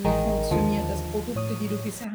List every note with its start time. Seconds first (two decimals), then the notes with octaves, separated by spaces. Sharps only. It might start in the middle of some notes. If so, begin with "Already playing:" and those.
0.04 A1 D#3 E3 G#3 D#4
0.51 D#2 D3 F3
1.35 A2 C#5 D#6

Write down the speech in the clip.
nicht funktioniert, dass Produkte, die du bisher